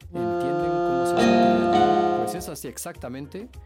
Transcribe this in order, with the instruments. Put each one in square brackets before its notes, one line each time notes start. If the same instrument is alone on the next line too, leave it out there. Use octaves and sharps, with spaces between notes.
[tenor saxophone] F3
[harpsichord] C2 A#3 D#5
G#2 F#5